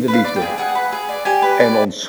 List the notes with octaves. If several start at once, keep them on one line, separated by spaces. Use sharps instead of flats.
B4
F5
D5
G5
G#4
G#4 F#5
B4
G#4
D5
G4 G#5
B4
D5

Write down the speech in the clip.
de liefde. En ons